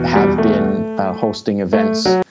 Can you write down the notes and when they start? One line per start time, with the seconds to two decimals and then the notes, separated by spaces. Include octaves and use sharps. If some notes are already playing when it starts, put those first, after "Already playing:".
Already playing: E2 B2
0.15 G3
0.38 A3
1.73 A3
2.05 F#3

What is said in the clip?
have been uh, hosting events